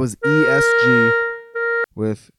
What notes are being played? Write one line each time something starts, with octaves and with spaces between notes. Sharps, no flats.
A#4
A#4